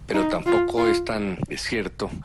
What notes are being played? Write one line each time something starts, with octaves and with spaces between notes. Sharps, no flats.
D#4
F4
F4